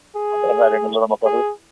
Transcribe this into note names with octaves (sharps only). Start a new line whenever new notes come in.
G#4
G#4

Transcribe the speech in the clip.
അത്തരം കാര്യങ്ങളിൽ നമുക്കത്